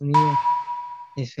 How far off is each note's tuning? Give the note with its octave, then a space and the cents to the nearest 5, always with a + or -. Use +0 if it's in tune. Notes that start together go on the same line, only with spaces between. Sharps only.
B5 -30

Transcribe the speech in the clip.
Unidos, eso